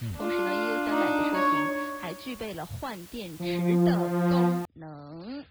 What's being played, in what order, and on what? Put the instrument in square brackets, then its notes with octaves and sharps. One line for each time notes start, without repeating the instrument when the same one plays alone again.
[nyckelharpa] D4 F4
D4 D#4
C#5
[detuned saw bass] F3